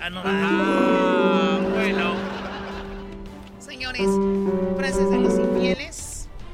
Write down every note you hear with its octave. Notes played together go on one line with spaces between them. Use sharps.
G3
E4
D4
C#4
B3
F#3 A3
F#3
G3
G3
G3
F#3
G3
B3
F#3 A3
F#3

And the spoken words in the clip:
Ah, no, ah, bueno. Señores, frases de los infieles.